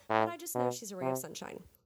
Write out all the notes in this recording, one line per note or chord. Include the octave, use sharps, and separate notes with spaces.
A2
B2
C3